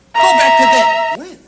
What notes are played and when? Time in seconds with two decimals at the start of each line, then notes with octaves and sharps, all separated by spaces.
0.15 E5 A#5